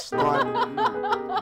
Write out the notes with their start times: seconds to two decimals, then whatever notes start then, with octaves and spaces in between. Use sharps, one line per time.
0.12 B2 G#3 D#4 G4
0.45 G#4
0.77 G#4
0.94 G#4 B4
1.11 G4 A#4